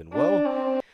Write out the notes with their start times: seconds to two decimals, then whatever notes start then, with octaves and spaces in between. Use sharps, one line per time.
0.12 D4
0.45 C4